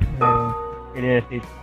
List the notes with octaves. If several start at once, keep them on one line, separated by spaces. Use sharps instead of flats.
A#4 A5 D#6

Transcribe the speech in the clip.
eh, quería decir,